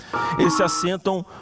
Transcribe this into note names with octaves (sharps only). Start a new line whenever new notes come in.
A#4 G#5 A#5 D6 F6
D#4 C#6
E6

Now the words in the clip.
Eles se assentam